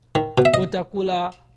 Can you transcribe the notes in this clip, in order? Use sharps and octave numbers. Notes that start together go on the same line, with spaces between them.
D#3
B2
E5
D#5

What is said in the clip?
Utakula